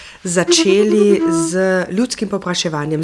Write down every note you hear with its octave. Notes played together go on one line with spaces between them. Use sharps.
F4
E4
F4
G4
F4
G4
F4
E4